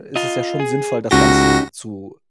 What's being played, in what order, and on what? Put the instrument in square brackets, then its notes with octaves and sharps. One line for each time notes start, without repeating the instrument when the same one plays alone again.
[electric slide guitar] F4 D#5
G#4
[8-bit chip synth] C#2 F#4 A#6 [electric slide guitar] C#4 D#4 G4